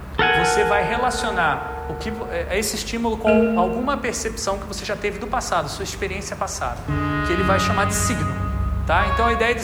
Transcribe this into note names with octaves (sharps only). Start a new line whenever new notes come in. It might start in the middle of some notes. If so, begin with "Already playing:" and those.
A4 A#4 F#5 G#5
A3 A#4
D3 G#3
G1 F#2
C#5